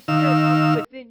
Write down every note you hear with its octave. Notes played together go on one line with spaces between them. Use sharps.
D#3 F5 E6